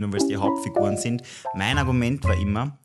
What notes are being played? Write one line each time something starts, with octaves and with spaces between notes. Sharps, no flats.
C#4 E4 G4
C#4 E4 C#5 A#5 B5
F4 G4 D5 D#5 F5 F#5
C5 E5 G5 A5
E2 G2 C6
F2 C#5 C6 B6 D#7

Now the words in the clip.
nur, weil es die Hauptfiguren sind. Mein Argument war immer,